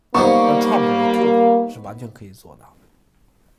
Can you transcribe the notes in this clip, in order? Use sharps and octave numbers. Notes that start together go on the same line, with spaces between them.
G3 A#3 B3 D#4 C5 C#6